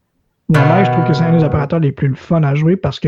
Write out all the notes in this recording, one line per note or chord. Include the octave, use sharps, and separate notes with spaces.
B2 D#3 B3